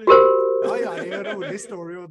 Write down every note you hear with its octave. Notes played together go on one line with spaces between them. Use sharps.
F#4 G4 A#4 C5